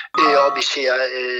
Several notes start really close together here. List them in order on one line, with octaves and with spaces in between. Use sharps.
D#6 C#6 E6 F5